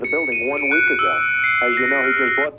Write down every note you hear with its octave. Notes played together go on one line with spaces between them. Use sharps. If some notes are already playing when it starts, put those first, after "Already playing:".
C#7
D#7
D7
F#6
E6
C7
A#6
F6